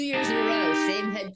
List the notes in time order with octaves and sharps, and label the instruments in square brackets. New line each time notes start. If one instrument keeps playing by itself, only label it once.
[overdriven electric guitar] D#4 A5 [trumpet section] G4